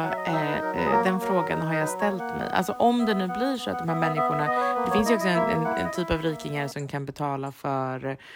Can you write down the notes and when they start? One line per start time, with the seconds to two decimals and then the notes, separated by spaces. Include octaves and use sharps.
0.03 F#3 F#5
0.10 E5
0.17 D#5
0.27 F#5
0.32 D#4 E5
0.46 B4
0.62 F#3 A#4
0.77 B4
0.86 G#4
0.91 A#3 A#4
1.06 F#4
1.21 F#3 A#4
1.50 D#4
1.73 A#4
1.80 F#3 B4
2.00 C#5
2.10 A#3
2.19 F#5
2.39 B3
2.69 B3
2.99 B3 E5
3.29 B3 F#5
3.58 B3
3.73 F#5
3.87 B3 E5
4.02 E5
4.16 B3 E5
4.31 E5
4.46 B3 D#5
4.56 B4
4.61 C#5
4.75 A#3 B4
4.91 C#5
5.05 E4 D#5
5.20 D#5
5.34 A#3 E5
5.65 E4 F#5
5.84 D#5
5.94 E4 E5
6.24 A#3
6.53 A#3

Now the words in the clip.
eh, eh, den frågan har jag ställt mig. Alltså om det nu blir så att de här människorna, för det finns ju också en, en, en typ av rikingar som kan betala för